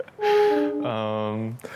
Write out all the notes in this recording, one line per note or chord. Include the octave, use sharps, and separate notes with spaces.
G#4
D4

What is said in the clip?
Ähm,